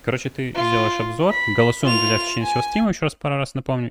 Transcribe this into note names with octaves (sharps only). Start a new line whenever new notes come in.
F4
B5
F4 F7
G#5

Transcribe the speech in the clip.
Короче, ты сделаешь обзор, голосуем, друзья, в течение всего стрима, еще раз пару раз напомню,